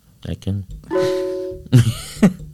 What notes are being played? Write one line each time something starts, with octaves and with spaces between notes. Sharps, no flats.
E4 F#4 C#5